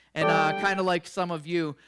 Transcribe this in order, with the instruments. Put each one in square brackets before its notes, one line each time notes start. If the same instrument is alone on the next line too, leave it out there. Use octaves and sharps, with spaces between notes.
[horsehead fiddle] G3 G5 [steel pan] A4 D5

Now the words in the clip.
And uh, kind of like some of you.